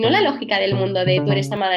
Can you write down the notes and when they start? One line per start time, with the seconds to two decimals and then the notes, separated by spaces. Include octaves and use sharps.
0.04 A#2
0.72 B2
1.06 C#3
1.17 D3
1.29 C#3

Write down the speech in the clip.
no la lógica del mundo de tú eres amada